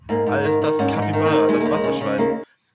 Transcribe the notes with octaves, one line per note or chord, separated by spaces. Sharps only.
G#2 A#3
G#2
D#3
D#3
G#2 C#4
G#2
D#4
D#3
C4
D#3
D#2 G#3
A#3
D#2
G#3
C#3
C#3
D#2 A#3